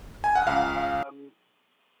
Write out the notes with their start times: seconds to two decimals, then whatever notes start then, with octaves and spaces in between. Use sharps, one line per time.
0.24 G#5
0.35 F#5
0.47 C#2 F5